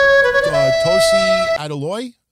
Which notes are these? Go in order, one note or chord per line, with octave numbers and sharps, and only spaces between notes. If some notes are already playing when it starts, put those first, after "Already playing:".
Already playing: C#5
B4
C#5
D5
E5